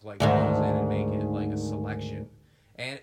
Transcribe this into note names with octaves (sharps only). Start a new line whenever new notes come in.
D2 G#2 D#3